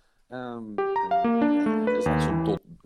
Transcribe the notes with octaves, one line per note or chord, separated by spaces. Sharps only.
G4
A#5
F5
A#3
D4
A3
B4
D#2
E3